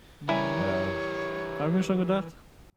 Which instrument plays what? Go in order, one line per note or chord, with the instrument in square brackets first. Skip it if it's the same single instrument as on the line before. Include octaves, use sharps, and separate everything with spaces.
[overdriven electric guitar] E3 A#4 [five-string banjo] G3 [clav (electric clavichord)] E4 G#5 [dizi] C#5